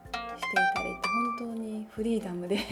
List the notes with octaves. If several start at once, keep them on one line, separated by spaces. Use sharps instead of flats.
A#3
C6
G5
D6
D6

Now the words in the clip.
していたりと本当にフリーダムで